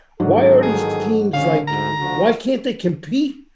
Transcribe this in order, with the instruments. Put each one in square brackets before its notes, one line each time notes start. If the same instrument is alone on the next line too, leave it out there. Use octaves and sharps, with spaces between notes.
[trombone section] A1 D#3 A4 [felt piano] G#2 F#3 D4
[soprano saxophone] G#4
[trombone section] G#1 G#3 C#4 [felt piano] D3 [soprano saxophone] F5
[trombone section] D2 G#2 [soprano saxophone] A#5
[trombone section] D2 F3 F#4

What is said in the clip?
Why are these teams like, why can't they compete,